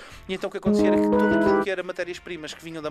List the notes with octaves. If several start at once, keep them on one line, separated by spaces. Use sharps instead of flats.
G#3
D#4
D#4
B4
E4
G4